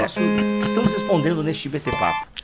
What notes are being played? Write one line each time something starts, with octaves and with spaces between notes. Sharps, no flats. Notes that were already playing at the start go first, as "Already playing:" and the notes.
G#3 C5
A5 C6 D6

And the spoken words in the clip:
nosso. que estamos respondendo neste BT Papo.